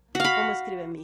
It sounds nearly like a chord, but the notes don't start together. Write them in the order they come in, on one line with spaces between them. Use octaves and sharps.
F#4 F5 B5